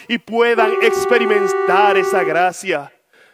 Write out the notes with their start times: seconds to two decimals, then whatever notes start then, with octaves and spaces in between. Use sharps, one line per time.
0.56 F#4 G4